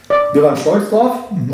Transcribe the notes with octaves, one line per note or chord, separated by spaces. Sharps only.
D5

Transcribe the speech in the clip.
wir waren stolz drauf mhm.